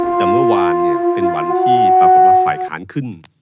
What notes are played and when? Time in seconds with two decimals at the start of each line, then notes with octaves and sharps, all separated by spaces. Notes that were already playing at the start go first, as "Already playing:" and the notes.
Already playing: F4
0.94 F4
1.22 F4
1.49 F#4